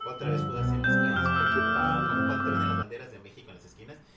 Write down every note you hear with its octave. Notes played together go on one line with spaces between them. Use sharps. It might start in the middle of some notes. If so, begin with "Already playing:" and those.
Already playing: E6
G2 D3 F3
C2 B2 B3
B2 G3 C4 G6
F2 C3 F3 C4 F6
D6
E6
F2 E3 A3 F6
D2 D3 F3 B3
G2 E3 A3 C4
G2 F3 A3 C4 D6
E6